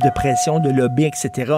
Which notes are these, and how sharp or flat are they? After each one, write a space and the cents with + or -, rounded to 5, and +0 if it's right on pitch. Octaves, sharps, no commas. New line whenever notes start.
F#5 -40